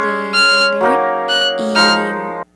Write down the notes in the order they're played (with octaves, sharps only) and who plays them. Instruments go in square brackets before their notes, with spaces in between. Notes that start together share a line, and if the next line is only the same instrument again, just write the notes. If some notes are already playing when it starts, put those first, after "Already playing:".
Already playing: [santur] G#3 C#4 G#4 C#5
[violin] F6
[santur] F#3 A#3 D#4 A#4
[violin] F#6
[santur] F3 G#3 D#4 [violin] F6